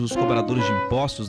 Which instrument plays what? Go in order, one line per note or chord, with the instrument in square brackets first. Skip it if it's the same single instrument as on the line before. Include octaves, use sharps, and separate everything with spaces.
[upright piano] C4
[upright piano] C#4 [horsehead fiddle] F4
[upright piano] D4
D#4
D4
[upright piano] C#4 [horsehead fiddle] B4